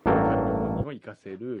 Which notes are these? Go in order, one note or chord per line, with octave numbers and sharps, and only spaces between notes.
A1 G2 F#3 A#3 A4 G5